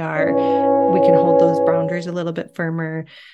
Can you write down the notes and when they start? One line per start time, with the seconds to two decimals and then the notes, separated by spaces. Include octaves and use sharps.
0.17 G#2 E3 C#4 B4 C#5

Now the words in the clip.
are we can hold those boundaries a little bit firmer